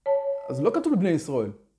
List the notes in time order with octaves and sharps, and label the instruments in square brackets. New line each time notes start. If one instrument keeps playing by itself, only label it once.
[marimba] C#5 A5